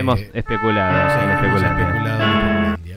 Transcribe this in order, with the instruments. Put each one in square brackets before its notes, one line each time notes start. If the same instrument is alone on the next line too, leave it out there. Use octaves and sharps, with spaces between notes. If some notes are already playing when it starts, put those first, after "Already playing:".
[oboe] A4
[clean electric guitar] C#3 D4
G#3 A3 E4